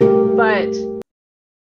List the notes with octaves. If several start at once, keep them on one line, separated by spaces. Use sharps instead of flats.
A3 G4 A#4